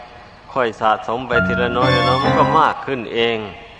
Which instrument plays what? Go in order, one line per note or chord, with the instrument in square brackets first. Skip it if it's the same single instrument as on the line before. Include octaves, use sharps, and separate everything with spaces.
[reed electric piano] C2 E5 F6 [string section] F#2
[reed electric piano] F2 C3 [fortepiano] D4 C5 [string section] F5 C#6 A6
[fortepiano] C#2 C4 [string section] B5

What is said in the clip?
ค่อยสะสมไปทีละน้อยทีละน้อยมันก็มากขึ้นเอง